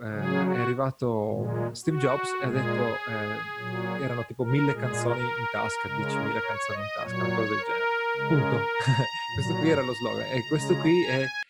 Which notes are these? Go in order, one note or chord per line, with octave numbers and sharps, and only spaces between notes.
C#3 F#3 G#4
F#4
A#2 G#3
F#4
A#2 G#3 G#4
A#2 F#3
A#4
A#2 G#3 G#4
A#4
C#3 G#3
C#5
D#5
A#2 F#3 C#5
A#4
C#3 G#3
A#5
A#2 F#3
C#3 G#3
G#5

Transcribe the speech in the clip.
eh, è arrivato, Steve Jobs e ha detto erano tipo mille canzoni in tasca, diecimila canzoni in tasca, una cosa del genere. Punto. questo qui era lo slogan e questo qui è